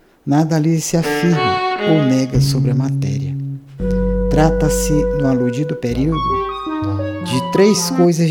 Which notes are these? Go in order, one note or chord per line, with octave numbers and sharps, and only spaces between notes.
D3
F#4
G#3
C#3
G1 F#3 B4
A1
C#6
G4
D#6
D#4
G2
C#5
F3
B5
D#6
F3
C4